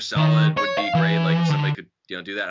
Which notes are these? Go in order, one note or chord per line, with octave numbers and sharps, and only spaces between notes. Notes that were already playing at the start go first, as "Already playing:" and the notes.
D#3
C#5
F5
E3
D3